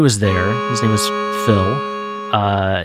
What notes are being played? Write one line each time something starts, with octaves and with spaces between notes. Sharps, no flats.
G#3 C#5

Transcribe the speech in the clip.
was there, his name was Phil. Uh,